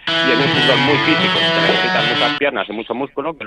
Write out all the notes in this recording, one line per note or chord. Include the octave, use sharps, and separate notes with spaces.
E3
D3
E3
D3
C#3
A2
E3
F#3
E3
G#3
F#3
D3
D3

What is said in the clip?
y en un fútbol muy físico se necesitan muchas piernas y mucho músculo, que es